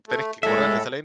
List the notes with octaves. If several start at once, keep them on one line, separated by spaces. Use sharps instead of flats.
A3
A2 G#3 A4 E5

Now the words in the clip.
tenés que correr de esa lane